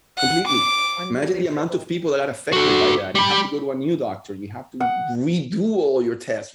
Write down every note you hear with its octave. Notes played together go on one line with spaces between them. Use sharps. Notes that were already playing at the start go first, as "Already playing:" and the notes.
F#5
D6
F#4 A4
G3 B5
F#5